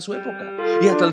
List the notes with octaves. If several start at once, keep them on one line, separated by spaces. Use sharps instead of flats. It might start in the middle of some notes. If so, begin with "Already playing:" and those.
G3
F4 A4
D4